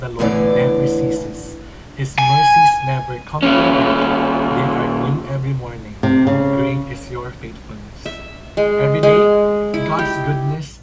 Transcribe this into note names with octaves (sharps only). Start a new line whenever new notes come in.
E2 A2 D3 E3 D5
G#5
D#2 C#4
C3
C#3
E5
G#3
G#3
E4
G4